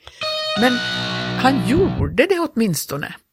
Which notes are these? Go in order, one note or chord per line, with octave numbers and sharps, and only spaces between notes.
D#5
B1 F#5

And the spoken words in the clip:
Men han gjorde det åtminstone.